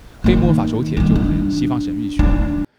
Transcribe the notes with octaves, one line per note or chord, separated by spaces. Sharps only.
D#3 A#3
G2 D#3
D4
D4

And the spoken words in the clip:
《黑魔法手帖》就很西方神秘学了。